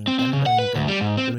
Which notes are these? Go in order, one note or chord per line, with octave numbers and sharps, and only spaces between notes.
C4
C4
C#3
F#5
B4
D2
G3
G#2
C4